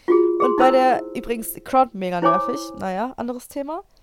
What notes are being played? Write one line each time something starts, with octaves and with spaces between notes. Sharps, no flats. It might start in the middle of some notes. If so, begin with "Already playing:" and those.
F4 F#4 G#4
G#4 C6
D#4 E4 C5 E6
E4 C5 C#5 G#5 D6